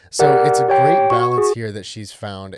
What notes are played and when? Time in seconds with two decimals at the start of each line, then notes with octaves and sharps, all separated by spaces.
0.19 G4 A#4 D5 F#5
0.68 G4 C#5 G5
1.10 F#4 C#6
1.38 G#4